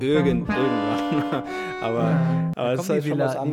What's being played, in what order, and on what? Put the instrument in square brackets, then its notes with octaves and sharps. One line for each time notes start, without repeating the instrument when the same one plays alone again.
[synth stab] F3
[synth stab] G#3 [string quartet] D4 B4 F5
[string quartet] F#4
E3 G#3 C4